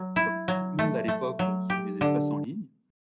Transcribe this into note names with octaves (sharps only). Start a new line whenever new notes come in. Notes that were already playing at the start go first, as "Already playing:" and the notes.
Already playing: F#3
E4
F#3
A3
A3
F#3
G4
D3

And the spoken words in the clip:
comme tout le monde à l'époque sur les espaces en ligne,